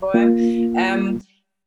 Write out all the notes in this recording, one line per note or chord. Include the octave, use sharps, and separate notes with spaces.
A#3 F4